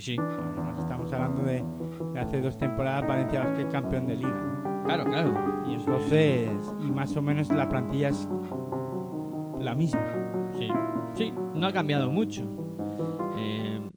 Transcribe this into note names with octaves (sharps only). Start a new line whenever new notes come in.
E3 D4
E2
E2
E2
E3
E2
E2
E2
E3
E3
A2
A2
A2 E4
A2
A2 D#4
E4
A2
D#4
E3 C#4
E3
F#2
C#3
G3 D4
C#3
G3 G4
C#3 G#4
D3 G#4
G2 F#4
G4
G2 G#4
D3
D3 A4
D3
F3
G#3
G#3
G2
G2
G2
G2 E4
G#3
G#3
G2
F#3
C3
C3
F#3
D#3
D#3
C3
D#3
A#2 D#4
F#3
F#3
F#3
F4
A#2 E4
A#2
F#3
F#3
G#2
G3
G#2
G#2
G3
E3
G#2
E3
G3 F4
G3
G3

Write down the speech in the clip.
sí. Además estamos hablando de, de hace dos temporadas Valencia Basket campeón de liga, ¿no? Claro, claro. Y entonces, y más o menos la plantilla es la misma. Sí, sí, no ha cambiado mucho. Eh,